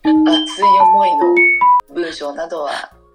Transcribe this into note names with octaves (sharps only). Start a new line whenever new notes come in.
D#4
G7
B5
A5
F4
C#7
B5